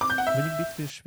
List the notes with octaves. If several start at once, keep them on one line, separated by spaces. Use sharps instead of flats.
D6
G6
F#5
E5